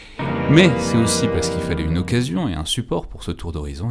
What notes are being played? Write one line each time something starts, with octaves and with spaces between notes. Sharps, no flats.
F2 C#3 E3 G3 A#3 D#4 B4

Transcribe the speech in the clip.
Mais c'est aussi parce qu'il fallait une occasion et un support pour ce tour d'horizon,